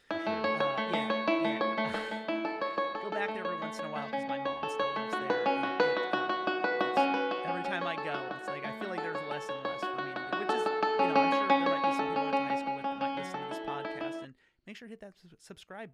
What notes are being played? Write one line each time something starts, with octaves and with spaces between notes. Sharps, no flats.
E4
A3
C#5
C#5
A3
A3
C#5
E4
A3
C#5
A3
A3
A3
E4
A4
C#5
C#5
A4
A4
A3
C#5
A3
C#5
A3
C#4
C#4
C#5
A4
C#5
A3
F#4
B4
C#4
F#4
B4
F#4
F#4
F#4
F#4
B4
F#4
C#4
B4
F#4
C#4
C#4
C#5
A4
F#4
F#4
C#5
A3
F#4
A4
C#5
A4
C#5
C#5
F#4
F#4
F#4
F#4
A4
A4
A4
C#4
C#4
C#5
C#4
C#5
C#4
A4
C#4
C#4
C#4
C#4
C#4
C#4
F#3
A4
E4
A4
E4
E4